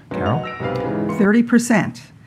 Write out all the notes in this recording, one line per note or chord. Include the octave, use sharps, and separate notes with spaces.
D2 G#2 F#3 B3
D#5 F#5 F7
E6 A#6 D7
B1 C3 B4 F5
G#2 C#3 E3
E3 B3 C6 C#7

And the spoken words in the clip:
Carol? 30%.